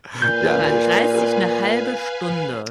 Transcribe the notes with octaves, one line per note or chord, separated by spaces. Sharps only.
A#2 B4 F5 G#5 G6